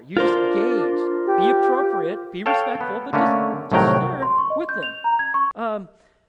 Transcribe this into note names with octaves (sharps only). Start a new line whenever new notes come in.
D4 F4 A#4 C5
G4
A4 C#5 F5 G5
B3
D3 A3 A#3 C#4
C2 A2 D#3 F#3 G5 A#5
C6
C#6
D#5
G6
F7
A#5
G#6
C#6